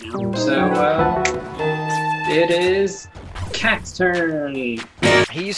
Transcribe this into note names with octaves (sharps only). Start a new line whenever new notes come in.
A#2 G3
D#4 E4 C5
F#3 C#5 G5 G#6
B4 F#5 E6
D2 F3 B4 E5 F#5 A5
F#4
D#3 A5
D#2 A#3 F#4 D5 D#5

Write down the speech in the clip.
now. So uh it is Cat's turn. He's